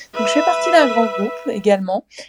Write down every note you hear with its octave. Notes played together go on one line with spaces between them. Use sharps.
B4 E5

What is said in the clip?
Donc je fais partie d'un grand groupe également.